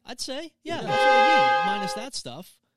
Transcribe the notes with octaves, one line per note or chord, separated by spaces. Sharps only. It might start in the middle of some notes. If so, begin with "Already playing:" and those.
G#4 C5